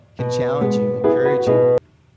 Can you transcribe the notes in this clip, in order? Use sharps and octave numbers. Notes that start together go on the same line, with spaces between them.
B2
G#3 B3
B3 E4 G#4
F#4 B4
F#4
B2 E4 G#4